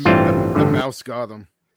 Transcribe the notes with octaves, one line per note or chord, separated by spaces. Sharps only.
A1 G2 E3 G3 C4 F4
A1 G2 D3